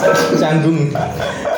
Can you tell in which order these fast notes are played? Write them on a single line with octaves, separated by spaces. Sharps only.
C#5 D5 A#4